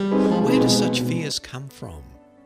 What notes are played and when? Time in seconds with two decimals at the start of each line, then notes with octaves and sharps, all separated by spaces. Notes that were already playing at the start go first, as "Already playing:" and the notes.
Already playing: G3
0.11 C4 D#4 G#4 B4
0.30 F3 G#3
0.42 C3
0.48 C4 D#4 G#4 B4
0.55 B2
0.66 G#3